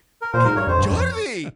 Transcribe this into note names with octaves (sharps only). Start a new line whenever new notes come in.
A#4
A#2 C5
G#2 A#4
G2 C#5
F2 C5
G2 C#5
F2
C#5